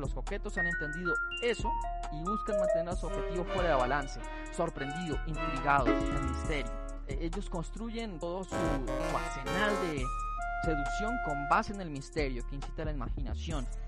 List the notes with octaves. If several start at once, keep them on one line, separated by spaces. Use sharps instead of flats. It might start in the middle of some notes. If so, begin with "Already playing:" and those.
A#6
F#6
F6
F7
A#5
F5
D#6
D#5
E5
G3 D#5
D#4 F4 D5 F#5
F#5
D#4
A4 F#5
E3 D#4 E5
C#4 E4 G#4
E2 G2 A#2 C#4 E4 G5
C3 D#4 C#5
E3 F4
F5 A#5 D#6
C2 C#4 A4 A#4 G5
C4 F4
D#6
F5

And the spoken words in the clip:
Los coquetos han entendido eso y buscan mantener a su objetivo fuera de balance, sorprendido, intrigado, en misterio. Eh, ellos construyen todo su, arsenal de seducción con base en el misterio que incita a la imaginación.